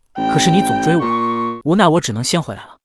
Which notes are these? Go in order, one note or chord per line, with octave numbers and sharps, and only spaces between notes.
A1 G5
A#2 C#6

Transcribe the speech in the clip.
可是你总追我，无奈我只能先回来了。